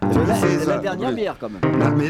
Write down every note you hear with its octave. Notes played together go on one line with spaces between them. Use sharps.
G2 A#2
F2 A2
G2 A#2
D3 F3
C3 D#3
C3
A#2 D3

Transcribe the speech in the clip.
Eh Tu ben, le la, sais, ça. la dernière Oui. bière, quand même. Là- mais